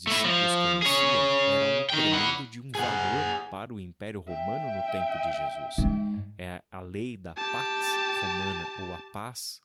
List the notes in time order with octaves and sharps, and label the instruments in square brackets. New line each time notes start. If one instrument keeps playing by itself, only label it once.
[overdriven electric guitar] A3 E4
F3
G#4 C#5
D#3 G5
E4 F#5
G#4 F#5
[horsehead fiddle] E5 G5
[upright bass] G#2
[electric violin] G4 A5